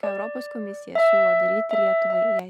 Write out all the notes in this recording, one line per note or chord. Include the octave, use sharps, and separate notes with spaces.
D5
E5
E5
E5